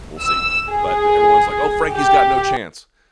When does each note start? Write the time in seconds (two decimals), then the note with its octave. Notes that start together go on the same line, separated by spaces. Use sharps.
0.21 E6
0.69 G#4
1.94 G4